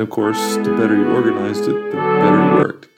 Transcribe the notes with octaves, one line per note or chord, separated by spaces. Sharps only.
G#3 B3 E4 A4
G#4
F#4
G#4
D3 F#3 B3 D4 A4